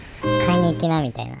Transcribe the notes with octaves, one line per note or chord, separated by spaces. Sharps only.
A#2 G#3 D#4 G4 C5